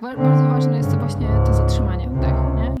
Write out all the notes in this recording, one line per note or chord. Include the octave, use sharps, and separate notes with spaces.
D3 C4
G2 C#3
C#2 G#2
C#2 C3